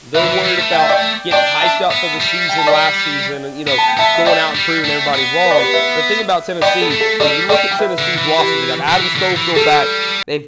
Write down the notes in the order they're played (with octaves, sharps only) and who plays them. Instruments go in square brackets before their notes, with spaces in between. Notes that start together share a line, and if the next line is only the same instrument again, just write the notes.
[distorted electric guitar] E3 [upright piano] B4 E5
[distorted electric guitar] D3
E3
G3
A3
[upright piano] G5
E5
D5 G5
[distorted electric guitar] D4 [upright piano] D5 G5
[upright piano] E5 A5
[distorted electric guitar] B3
G3
[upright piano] G5
A5
D5 G5
[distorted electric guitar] B3
[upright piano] A5
G5
[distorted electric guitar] B3 [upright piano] E5 A5
[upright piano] E5
[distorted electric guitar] A3 [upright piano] D5 G5
[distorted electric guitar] G3
A3
B3
[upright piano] B4
D5
G4 B4
B4 E5
[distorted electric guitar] B3 [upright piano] D5 G5
[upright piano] A4
[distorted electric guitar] A3
[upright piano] A4
[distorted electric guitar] G3 [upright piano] A4 D5
[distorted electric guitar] G3 [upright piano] D5 G5
[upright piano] G5
B4 E5
[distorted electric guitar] D3
E3
[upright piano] G4 B4
[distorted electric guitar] D3
E3
D3
E3
[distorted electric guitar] G3 [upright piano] A4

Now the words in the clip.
They're worried about getting hyped up for the season last season and, you know, going out and proving everybody wrong. But the thing about Tennessee, when you look at Tennessee's roster, they got Adam Schofield back. They've